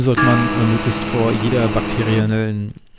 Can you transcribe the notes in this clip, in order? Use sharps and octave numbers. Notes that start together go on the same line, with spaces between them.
G#2 E3 D#4 D6 G#6